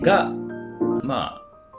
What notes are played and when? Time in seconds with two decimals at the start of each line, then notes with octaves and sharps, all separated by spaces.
0.02 A#2 F3 A#3 D4 F4
0.80 A#2 F3 A#3 D4 F4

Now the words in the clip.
が、ま